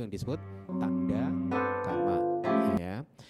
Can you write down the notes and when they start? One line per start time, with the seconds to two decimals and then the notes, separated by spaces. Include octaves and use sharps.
0.19 G2
0.69 G2 F#3 C4
1.51 B3 D4 A4 B4 C5
1.89 D3 F4 F5
2.44 F3 G#3 A3 C#4 E4 G4 G#4